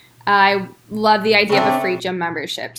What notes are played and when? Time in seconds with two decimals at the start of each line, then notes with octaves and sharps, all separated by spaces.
1.49 C#3
1.52 C4
1.55 D4
1.57 A3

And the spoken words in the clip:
I love the idea of a free gym membership.